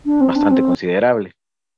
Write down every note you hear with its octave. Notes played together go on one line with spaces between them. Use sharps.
D4
C4
D4
C4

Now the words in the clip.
bastante considerable.